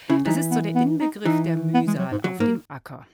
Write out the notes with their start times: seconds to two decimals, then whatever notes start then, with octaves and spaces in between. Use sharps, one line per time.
0.10 C#3 E4
0.25 E3 D#4
0.51 B3
0.75 B3
1.01 D#4
1.25 E3 D#4
1.74 B3
1.87 G#3
1.99 F#3
2.12 G#2
2.24 F#3
2.40 G#2 A#3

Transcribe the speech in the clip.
Das ist so der Inbegriff der Mühsal auf dem Acker.